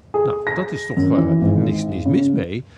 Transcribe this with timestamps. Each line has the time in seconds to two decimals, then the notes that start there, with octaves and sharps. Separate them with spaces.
0.14 G#4
0.47 A#6
0.97 F#2
1.17 E3
1.41 G#1
2.05 C#3